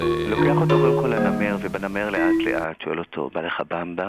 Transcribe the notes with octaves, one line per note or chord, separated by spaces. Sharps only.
F4
D#3 D4 F4
F4 G#4 C#5 B5 C6
G3 A#3 C5
E4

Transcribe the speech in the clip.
אה, לוקח אותו קודם כל לנמר, ובנמר לאט לאט שואל אותו, בא לך במבה?